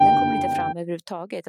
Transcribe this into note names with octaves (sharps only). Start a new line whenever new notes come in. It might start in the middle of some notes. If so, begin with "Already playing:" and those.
Already playing: G5